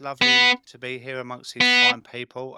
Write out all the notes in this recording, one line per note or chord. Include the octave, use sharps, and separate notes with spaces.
B3
B3